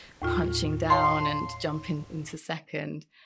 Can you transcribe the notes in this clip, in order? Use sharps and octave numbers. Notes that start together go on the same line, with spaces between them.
D#2 A2 F4
C#5 F5 A5 C6